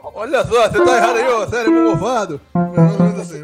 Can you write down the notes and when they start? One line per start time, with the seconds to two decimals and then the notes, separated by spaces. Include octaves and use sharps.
0.78 F4
1.67 E4
2.55 F3
2.77 E3
2.99 F3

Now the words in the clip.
Olha só, você tá errado aí, ô cérebro mofado. Mas não, Esse assim.